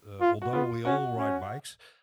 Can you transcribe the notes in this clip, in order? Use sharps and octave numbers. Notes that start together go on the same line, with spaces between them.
F4
F#4
B3 F4
C#4 F#4
C#4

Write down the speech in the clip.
Uh, although we all ride bikes,